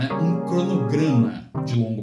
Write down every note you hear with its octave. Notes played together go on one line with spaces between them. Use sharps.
C#3 G3 A#3 C#4 G#4
C3 D#3 G3 C4